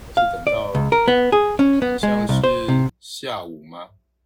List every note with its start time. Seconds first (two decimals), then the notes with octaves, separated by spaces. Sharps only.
0.17 F5
0.47 D5
0.75 C#2
0.92 A#4
1.08 B3
1.32 G#4
1.59 C#4
1.82 B3
2.03 G#3
2.29 C2
2.44 C5
2.68 C3